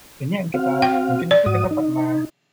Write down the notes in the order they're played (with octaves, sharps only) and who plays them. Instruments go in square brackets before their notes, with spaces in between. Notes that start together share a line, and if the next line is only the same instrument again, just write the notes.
[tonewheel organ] C4 F#4 F5
[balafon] G5
D5
[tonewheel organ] G#2 F#4 D#6
D#4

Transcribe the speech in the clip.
ini yang kita mungkin itu kita pernah